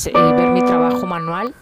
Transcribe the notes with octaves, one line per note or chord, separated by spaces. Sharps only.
B3 D5